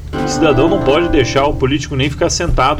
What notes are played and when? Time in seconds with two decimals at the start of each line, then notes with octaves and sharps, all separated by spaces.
0.13 D3 G3 B3 C4
0.31 D4
0.50 E4
0.68 C4
0.81 C4 D4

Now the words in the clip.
O cidadão não pode deixar o político nem ficar sentado.